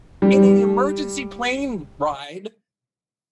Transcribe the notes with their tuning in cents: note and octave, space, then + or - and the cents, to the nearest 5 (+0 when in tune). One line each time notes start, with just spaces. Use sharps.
G3 +10